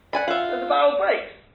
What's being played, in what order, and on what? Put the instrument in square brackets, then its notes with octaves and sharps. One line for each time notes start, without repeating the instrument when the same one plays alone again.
[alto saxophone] D5 [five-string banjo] F#5 G#5 B5
[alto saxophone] F4 [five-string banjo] E5 F#5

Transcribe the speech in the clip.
So the barrel breaks.